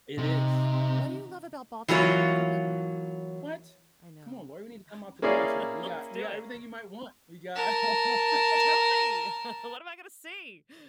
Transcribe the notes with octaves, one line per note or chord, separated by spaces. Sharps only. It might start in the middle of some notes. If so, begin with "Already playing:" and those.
C3 D#4
E3 F#3 A#3 F4 C#5
A#3 C#4 E4 G#4 D5 F5
A#4 A5